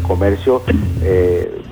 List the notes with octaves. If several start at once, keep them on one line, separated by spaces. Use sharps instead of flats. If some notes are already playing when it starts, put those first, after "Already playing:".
Already playing: F2
E2
F2
E2
F2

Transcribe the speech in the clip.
comercio eh,